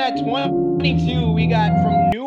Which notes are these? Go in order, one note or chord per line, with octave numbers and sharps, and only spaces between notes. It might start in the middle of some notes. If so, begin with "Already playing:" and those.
Already playing: C#4 F5
D3
F3
E2
E2
B2
F#2 F5
F5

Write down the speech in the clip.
at 22, we got from New